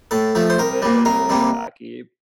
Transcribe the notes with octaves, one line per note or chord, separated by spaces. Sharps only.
A2 A4
F3 A3
C5
C2 A#4
A#2 G3
C2 A#4
C3 G3 A#3